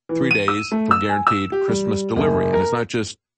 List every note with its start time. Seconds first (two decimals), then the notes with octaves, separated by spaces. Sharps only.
0.09 E3
0.31 D#7
0.48 E6
0.72 A3
0.91 E6
1.09 G#5
1.27 E6
1.52 G4
1.68 G3
2.16 F#1
2.53 A#4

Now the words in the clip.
three days for guaranteed Christmas delivery. And it's not just